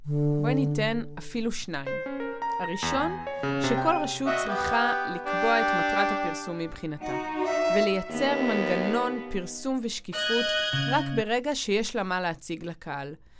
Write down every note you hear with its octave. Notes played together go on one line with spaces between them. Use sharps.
D3
C5
C#4
A#4
A#5
A#6
E2
G#5
C#5
C#3
C3
G5
D#7
F#4 D#5 E5
B3 G4
D4 G4
D#4 F#4 F#5
E5
D#2 B3
D#5 F#6 G#6
C#3